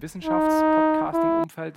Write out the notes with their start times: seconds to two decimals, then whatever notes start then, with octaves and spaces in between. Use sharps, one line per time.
0.24 D#4
1.13 E4